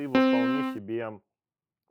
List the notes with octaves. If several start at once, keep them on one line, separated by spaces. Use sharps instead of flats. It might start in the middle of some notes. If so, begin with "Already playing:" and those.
C4